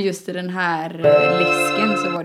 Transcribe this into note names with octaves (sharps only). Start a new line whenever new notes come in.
D3 F4 C5 E6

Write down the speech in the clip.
just i den här eh, läsken så var